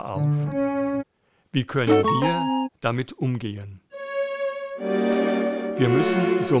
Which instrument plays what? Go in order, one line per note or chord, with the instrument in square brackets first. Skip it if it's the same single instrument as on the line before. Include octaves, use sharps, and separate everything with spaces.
[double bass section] D3
C#4
[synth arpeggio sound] C#4 D#4 F#4 [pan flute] A4
[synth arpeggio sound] A3 A#5 [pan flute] C#6
[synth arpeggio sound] C4 G#5 [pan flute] A#5
[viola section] C#5
G3 A#3 C#4 D#4 F#4 D5
F#3 A3 F4 F#4